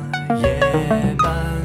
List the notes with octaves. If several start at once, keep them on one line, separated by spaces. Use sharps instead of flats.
F#5
A#3
C#5
C#5
D#3
A3
C2
D#6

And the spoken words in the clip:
夜漫